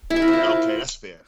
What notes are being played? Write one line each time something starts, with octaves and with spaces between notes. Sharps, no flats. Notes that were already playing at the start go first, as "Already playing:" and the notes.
E4
E5
A#4
C5
F4